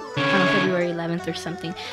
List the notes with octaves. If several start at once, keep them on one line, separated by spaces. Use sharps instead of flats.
D3 C#4 C#5